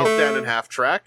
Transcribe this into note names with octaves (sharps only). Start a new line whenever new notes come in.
A3